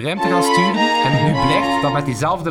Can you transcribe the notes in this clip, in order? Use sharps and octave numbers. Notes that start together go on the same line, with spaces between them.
C#4 F4 A4 A5
B5
A#3 D#4 G#4 A#5
C#4 F4 A4 B5
A#5